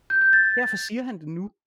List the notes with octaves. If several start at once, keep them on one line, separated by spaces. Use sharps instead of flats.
G6
G6
A6